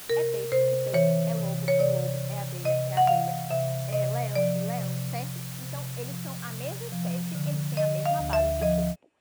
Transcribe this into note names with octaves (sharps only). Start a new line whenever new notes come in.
C3 A#4
C3 C5
E3 C#5
C3
C#5
C3 D5
C3
C3 D#5
F#5
E3 F5
C3 E5
C3 D#5
F3 D5
C3
C3
C3
F3
C3
F3
D3
D3 D#5
F5
D2
E5
F3 D#5